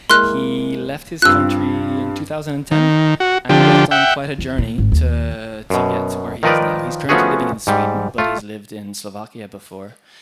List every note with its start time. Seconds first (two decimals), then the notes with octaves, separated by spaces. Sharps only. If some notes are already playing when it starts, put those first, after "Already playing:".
0.10 G#3 A#3 E4 C6 F6 F#6
1.22 G2 C4 F4 E6 F#6
2.71 D#3
3.20 F#4
3.49 D3 F3 G4
3.91 E5 F#5 G5
4.38 E2
4.58 A#2
4.78 G#1
4.92 D#2
5.70 F#2 B2
6.43 D#3 F3 D#4 A#4 B4 D5
7.09 F3 A3 B3 C#4 F#4 G#4
7.67 G#2 G3
8.18 A3 F4